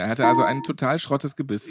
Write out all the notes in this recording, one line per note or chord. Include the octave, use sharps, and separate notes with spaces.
E4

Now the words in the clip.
Er hatte also ein total schrottes Gebiss.